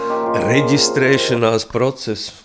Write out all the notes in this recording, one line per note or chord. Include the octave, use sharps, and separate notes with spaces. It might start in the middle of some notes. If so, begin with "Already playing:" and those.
Already playing: A#2 C#4 F4
F3 D#4 G4
A#2 F4 G4 G#4
A#2
F4 G#4
F3
C3
C3
D#3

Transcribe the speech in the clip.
reģistrēšanās procesa.